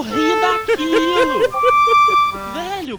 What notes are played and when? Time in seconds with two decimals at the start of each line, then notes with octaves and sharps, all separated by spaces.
0.12 A4
0.77 C5
1.54 D6
2.33 G3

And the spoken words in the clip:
ri daquilo! Velho,